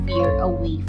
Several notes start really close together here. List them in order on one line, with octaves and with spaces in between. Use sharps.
C#5 C6 C#6 F5 A4